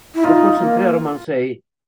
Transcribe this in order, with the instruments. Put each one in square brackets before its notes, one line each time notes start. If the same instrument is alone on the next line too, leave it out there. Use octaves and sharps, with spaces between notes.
[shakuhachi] E4
[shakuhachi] D#4 [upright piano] F4
[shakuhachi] A#3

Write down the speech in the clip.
då koncentrerar man sig